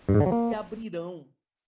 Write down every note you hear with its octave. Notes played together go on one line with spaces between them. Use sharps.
G2
G#2
D3
F#3
A#3